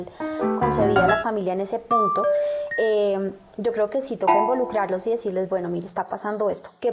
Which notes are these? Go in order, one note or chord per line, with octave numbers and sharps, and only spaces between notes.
D#4
A3 G4 B4
D2 B5
A2 F#4
A#1 C#4 D5 F#5 F6
E5 E6 G#6
D6
D5
A#6
F4 E5 F#5 G5 A5 B5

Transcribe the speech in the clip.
concebida la familia en ese punto, eh, yo creo que sí toca involucrarlos y decirles, bueno, mire, está pasando esto, ¿qué